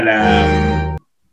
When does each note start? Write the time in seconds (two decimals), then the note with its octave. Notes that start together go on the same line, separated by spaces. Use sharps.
0.20 D#2 F#3 A#4 G5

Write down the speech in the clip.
la.